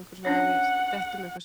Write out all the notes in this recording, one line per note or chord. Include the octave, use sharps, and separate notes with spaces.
C#4 D4 C#5 F#5